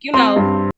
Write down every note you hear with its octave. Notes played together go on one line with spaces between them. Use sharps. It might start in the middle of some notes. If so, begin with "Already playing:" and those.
C4 C6
G2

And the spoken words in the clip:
you know